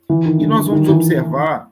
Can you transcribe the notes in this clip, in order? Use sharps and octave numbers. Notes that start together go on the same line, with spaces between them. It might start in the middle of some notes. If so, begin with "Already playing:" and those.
E3
D#3
D3
D#3
E3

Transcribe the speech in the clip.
E nós vamos observar,